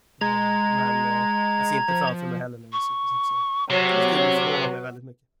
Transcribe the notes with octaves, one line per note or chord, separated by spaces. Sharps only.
G#3 A#5 G#6
F3
C#6
C3 F#3 C#5
B4